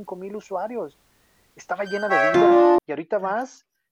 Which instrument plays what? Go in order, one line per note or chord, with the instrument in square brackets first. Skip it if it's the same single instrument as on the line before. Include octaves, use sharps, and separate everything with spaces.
[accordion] G6
C#5 E5 G5
[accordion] F#3 G#3 [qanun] F4
[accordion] G#3 D4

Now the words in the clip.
mil usuarios, estaba llena de vida, y ahorita vas